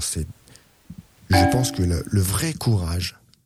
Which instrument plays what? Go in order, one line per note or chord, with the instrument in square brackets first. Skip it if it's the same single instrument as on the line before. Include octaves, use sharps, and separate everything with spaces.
[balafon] C#4 E4 D5 F#5 G5